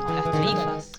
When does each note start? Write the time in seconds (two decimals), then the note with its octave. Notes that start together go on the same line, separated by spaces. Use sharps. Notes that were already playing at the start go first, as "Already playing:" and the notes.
Already playing: G#4
0.08 E3
0.25 E3
0.33 D#3
0.43 C#3
0.52 D#3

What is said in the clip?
No, las sino tarifas.